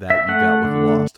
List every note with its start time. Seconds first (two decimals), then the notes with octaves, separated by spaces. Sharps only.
0.10 E5
0.28 A3 F#5
0.64 D3